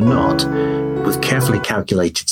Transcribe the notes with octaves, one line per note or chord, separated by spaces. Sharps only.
C#5
C#2 C#3 E3 B4
A4
F#4
B4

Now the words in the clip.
not. With carefully calculated